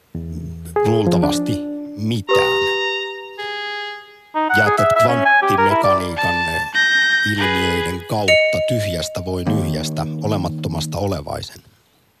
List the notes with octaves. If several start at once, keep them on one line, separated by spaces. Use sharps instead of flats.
E2
G#4
F3
D4
G4 B4 A#5 D#6
G#4
D#4
F#5
G#4
E5
E5
C#4
G#5
G4
A#4
E4
D5
A5
G6 A#6
G#4 B4
D#5 C#7 F7
D#2